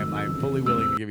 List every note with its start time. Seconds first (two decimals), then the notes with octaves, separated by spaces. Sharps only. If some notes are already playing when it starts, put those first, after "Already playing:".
Already playing: F2 C3 D#3 F#3 A3 E6
0.25 F2 C#3 E3
0.66 E1 E2 C3 E6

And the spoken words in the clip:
I'm I'm fully willing to give